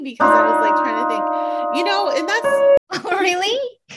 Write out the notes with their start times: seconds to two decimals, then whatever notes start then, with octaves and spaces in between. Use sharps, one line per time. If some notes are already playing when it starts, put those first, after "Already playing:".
0.20 D4 D#4 F4
2.44 C#5